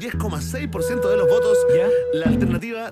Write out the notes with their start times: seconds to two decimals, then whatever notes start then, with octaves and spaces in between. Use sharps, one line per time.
0.14 E2
0.75 B4
2.25 F1 A3 B3